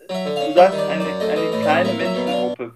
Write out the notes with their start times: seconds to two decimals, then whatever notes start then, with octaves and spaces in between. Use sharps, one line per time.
0.09 F#3
0.14 E5
0.26 D3
0.36 C#4 F5
0.56 G3 E5
0.73 D#3
0.78 D5
0.89 F#2
1.00 F#2 D5
1.20 A3 D#5
1.36 E3 D#5
1.52 A2 D#5
1.63 D5
1.68 C4 D#5
1.85 A#3 E5
2.00 F#3
2.05 E5
2.16 B2
2.27 D4 F5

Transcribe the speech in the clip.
du sagst eine, eine kleine Menschengruppe.